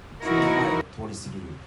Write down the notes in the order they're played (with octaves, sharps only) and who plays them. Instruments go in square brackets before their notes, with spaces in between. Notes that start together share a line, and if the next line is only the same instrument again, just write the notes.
[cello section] E3 D#4 E4 F#4 A#4